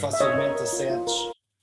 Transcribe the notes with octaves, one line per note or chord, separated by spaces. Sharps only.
E5
C#5 D#5
A#4
A#4
F4
F4
A#4